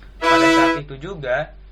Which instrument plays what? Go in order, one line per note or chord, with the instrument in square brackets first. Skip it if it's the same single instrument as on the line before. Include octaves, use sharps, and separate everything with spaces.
[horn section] E4 [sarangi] B4 [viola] E5